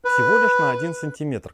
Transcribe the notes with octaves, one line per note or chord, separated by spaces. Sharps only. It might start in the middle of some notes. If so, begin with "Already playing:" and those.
B4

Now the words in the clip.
Всего лишь на 1 сантиметр.